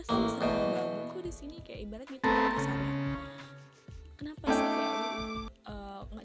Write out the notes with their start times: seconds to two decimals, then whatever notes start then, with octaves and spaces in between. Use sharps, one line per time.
0.09 A1 A#3
0.41 E2 B2
2.24 A3 B3 C4 A4 A#4
2.58 C#3
4.47 A3 C#4 D#4 G5 D6